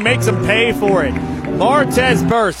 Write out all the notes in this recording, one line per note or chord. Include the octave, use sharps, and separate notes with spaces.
A#2
F#3 B3
F#3
B3 D4 F#4
C#3
E3 G3 B3
E2
C3 D#3 G3
D3
F#3 A3 D4
C3
D#3 F#3 B3
F2
C3 E3